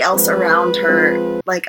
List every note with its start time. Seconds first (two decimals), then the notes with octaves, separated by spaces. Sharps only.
0.13 F3 G#3 C4 F4 B4
0.88 F3 G#3 C4 F4